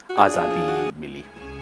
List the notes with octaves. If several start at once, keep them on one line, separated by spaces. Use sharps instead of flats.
F#4
D4 G#4
F3
F3
F#4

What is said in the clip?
आज़ादी मिली।